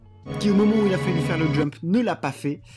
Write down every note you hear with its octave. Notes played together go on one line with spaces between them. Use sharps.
D#2 C#3 G#3 B3 C#6
B5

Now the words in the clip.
au moment où il a fallu faire le jump ne l'a pas fait.